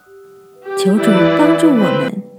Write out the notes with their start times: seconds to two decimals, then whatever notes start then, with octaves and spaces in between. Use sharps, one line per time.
0.66 G4
0.98 E3 E4 B4 D5
1.76 C4 B4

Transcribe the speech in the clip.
求主帮助我们，